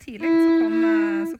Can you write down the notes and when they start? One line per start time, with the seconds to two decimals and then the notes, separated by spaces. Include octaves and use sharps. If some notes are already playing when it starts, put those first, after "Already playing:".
0.22 E4
0.71 E4